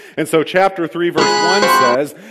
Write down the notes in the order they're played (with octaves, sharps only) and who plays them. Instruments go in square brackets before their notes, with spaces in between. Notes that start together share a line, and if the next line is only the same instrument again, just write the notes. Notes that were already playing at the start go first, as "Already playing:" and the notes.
[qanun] G#3 G#4 [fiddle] B5 F#6
[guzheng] C4 F4 F#4 [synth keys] C5 [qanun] C#6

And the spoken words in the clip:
And so chapter 3 verse 1 says,